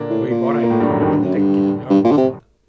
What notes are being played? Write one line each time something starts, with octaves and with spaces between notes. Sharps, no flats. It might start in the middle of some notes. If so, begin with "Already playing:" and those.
Already playing: A#2 D3 A#3 D4
A2
A#2
A#3
A2 A3
G2 G3
F#2 F#3
D#2 D#3
G2 D3
F#2
G2
G2
A#2
D3
C3